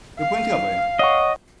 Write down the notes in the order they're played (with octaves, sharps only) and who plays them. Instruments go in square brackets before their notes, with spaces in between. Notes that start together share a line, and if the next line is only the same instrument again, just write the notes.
[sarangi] F5
[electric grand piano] C#5 F#5 C#6 [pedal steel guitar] D#5